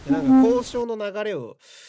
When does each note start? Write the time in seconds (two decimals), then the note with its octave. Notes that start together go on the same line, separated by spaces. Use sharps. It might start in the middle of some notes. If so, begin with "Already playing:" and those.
0.09 C#4
0.26 C4